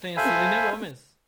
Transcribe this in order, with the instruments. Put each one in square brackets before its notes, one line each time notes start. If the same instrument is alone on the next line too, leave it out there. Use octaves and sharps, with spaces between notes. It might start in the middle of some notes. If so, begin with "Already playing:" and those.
[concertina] A4 C5 E5 F5 G#5 B5